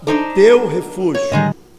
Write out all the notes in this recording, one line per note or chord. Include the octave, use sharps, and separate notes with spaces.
D4 D#4 A4 C5
C#5
A2 D3 D#3 G3 G#3 D#5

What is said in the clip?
do teu refúgio.